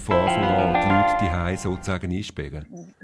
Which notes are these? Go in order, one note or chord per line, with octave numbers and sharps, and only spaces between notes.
E4 C5
F3 G5
B3 F5
F3 F5
D4 G5
F4 F5